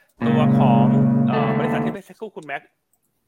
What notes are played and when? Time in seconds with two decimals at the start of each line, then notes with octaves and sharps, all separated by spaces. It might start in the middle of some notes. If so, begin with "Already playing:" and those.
0.22 A#2 C#3 G#3
1.33 D#2 A3